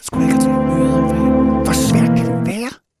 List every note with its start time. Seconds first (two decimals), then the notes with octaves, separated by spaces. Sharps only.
0.14 D2 E3 C4
1.86 B2 E3 A#3